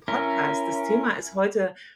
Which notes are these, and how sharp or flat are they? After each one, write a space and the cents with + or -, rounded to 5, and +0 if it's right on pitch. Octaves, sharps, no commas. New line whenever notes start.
C#4 +5 E4 +30 A#4 +0